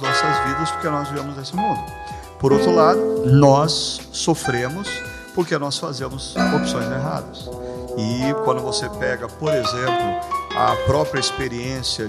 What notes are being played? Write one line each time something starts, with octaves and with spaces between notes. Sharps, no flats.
F4 G#4 C#5 E5
G#5
A3 C4
G5
B4
B1 E4 D5 F#5 D#6
B2
B2
A3
G#3
D#4
D#6
F4
C#6
G#4
C5
G4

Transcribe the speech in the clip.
nossas vidas porque nós vivemos nesse mundo. Por outro lado, nós sofremos porque nós fazemos opções erradas. E quando você pega, por exemplo, a própria experiência